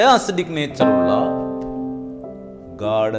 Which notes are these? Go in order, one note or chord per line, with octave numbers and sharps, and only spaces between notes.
C4 A4 D#5 G5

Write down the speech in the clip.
അസിഡിക് നേച്ചറുള്ള ഗാഢ